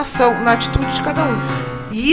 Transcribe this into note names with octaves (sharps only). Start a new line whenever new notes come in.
F2 G#4
C#3 F3 A#3
F2 A4
C#3 F3 A#3
B2 A4